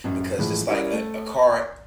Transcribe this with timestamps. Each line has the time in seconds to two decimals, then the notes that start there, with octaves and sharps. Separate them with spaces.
0.04 A1 F#2
0.38 A2 E3 F3 G#3
0.69 G3 C#4 E4 A#4 D5
0.93 A3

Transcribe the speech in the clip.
Because just like a, a car